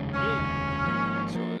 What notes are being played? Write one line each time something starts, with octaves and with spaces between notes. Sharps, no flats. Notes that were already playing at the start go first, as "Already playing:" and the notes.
Already playing: F1 D#2 C#3 G#3
C#4
F1 D#2 C#3 G#3
G#1 G#2 F3 A#3
F3 A#3